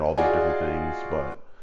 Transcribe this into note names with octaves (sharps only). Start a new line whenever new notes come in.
F4 F#4 G#4 D5 D#5 G#5